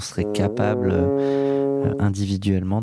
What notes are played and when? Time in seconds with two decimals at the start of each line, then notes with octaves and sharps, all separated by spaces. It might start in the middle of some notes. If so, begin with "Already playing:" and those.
0.18 G#2
0.54 B2
0.92 C#3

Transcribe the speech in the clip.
serait capable euh, individuellement